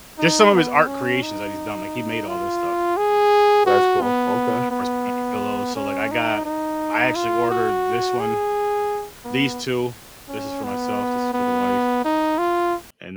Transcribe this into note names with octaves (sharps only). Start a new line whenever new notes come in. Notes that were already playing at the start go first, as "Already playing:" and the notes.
D#4
B3
C#4
D#4
F4
G#4
F#4
B3
B3
C#4
D#4
D#4
F4
F#4
G#4
B3
C#4
B3
B3
D#4
F4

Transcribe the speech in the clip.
Just some of his art creations that he's done. Like he made all this stuff. That's cool. Okay. Pillows. So like I got, I actually ordered this one, these two. This is for myself. This is for the wife, and